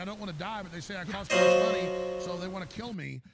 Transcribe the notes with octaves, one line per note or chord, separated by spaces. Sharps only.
F3 F#3 C5 D#5